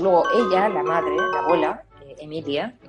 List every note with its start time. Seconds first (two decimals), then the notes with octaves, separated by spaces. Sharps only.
0.24 C#5 C#6
0.39 F#4 D#6
0.56 A#4
0.70 F#4
0.86 A#4 C#6
1.02 F#4
1.18 C#5 C#6
1.33 A#4 A#5
1.49 F#4 A5